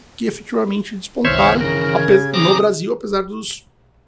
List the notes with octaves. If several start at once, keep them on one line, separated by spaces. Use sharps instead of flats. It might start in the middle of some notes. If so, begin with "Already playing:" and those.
G1 C2 D#3 E3 C5 C#5 E5 F6
C#3 A#4 A#6
G#6
C4 G#4 A#5 D6 D#6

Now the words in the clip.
que efetivamente despontaram no Brasil, apesar dos,